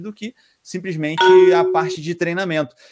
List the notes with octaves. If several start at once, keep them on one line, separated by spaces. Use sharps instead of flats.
F#4 A#5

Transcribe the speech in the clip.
do que simplesmente a parte de treinamento.